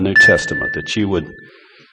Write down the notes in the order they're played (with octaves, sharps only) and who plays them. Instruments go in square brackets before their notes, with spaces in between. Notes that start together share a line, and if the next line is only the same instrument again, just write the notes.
[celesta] A6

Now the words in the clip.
New Testament, that you would